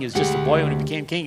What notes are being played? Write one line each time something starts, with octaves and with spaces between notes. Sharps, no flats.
D2 G#3 G4 F#5